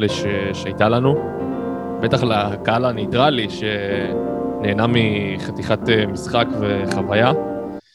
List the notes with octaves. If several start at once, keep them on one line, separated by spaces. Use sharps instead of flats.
F1 F2 D3 F3 C5
G1 F2 F3 A#4
G4
C4
A#3
G1 F2 F3
G3
D2 C3 F3 G3
F3
D2 C3 F3 G3
A#3
C4
D4
C4
G1 F2 D3
D2 C3 F3
D4
C4
D4
F4
C2 A#2 F3
G4
G4
G4
A#4
D4
D4